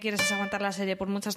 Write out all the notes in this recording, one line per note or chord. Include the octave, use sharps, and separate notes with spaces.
D5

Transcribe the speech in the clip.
quieres es aguantar la serie por muchas